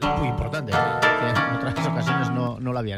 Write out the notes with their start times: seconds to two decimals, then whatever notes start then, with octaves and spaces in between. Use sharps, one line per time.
0.02 D3 F#3 G3
0.72 B2 A#3 B3 A4
1.02 D#4 E4 A4 A#4 C5 D5
1.35 A#3 C#4 D5
1.76 C3 E3
2.06 B3 C#4 A#4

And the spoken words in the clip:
muy importante, que en otras ocasiones no, no lo había.